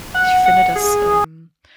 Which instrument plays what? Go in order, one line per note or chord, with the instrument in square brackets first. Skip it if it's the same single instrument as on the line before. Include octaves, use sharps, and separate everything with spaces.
[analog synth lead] F#5
F#5
G#4